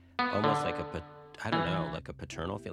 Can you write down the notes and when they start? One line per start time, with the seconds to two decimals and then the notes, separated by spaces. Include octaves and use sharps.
0.19 B3
0.44 D3
1.52 E3